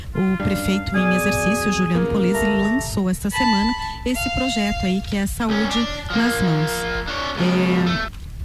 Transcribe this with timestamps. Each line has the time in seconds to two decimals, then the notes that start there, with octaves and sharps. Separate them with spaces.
0.14 F4
0.40 F#2 G3 D4 F5
0.95 B1 F2 B2 G#4 D5 G#5
1.94 E2 A#2 C#3 A#3
2.34 G1 G3 A3 A#5
3.32 A5 B5
4.15 F5
5.49 C2 C#4
5.71 D4
6.10 F3 A#3
7.08 D4 C#5
7.35 C#2 B2
7.86 A3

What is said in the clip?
o prefeito em exercício, Juliano Polese, lançou esta semana esse projeto aí que é a saúde nas mãos. É,